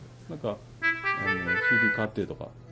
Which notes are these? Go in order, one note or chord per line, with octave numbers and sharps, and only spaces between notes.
E4
G4
A4
B4
A4
B4